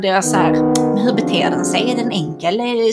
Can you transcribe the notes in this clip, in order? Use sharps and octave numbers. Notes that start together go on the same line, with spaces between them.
D#3 B3
D3 F3 G#3 C4 F4 F#4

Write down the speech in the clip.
deras så här hur beter den sig? Är den enkel? Är-